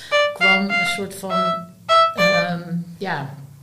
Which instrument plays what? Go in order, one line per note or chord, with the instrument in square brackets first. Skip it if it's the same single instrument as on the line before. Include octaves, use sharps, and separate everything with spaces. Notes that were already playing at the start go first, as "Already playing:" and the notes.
[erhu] D5
F5
F5
E5
E5
D5